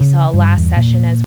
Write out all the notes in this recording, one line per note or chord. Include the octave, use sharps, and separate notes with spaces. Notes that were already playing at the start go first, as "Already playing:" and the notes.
C#3
G2
E2
A#2